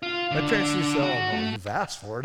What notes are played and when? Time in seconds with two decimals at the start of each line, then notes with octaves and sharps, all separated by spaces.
0.02 F4
0.31 D3
0.49 D3
1.03 F#4
1.32 A3